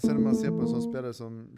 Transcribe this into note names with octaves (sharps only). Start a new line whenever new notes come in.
A3
A3
A3
E3
A#3